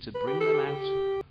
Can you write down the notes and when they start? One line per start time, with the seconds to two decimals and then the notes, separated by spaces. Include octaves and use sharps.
0.14 B4
0.27 G4
0.40 A4
0.54 G4
0.67 G4